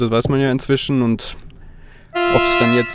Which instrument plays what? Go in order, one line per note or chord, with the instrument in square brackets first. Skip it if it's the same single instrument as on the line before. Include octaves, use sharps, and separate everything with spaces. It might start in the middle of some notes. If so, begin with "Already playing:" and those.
[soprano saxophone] F4 [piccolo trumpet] E5